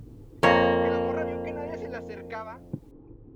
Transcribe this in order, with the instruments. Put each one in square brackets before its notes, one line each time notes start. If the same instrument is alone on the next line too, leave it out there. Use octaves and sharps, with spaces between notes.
[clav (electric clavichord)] F2 C#5 A#5 [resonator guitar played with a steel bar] A#3